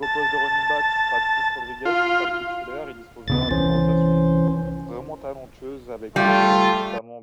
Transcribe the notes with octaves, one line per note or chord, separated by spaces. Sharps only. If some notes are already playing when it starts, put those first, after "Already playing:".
A5
F4
D#1 C#3 B3 A6
C2 E3 C#4 C5
G3 A3 F4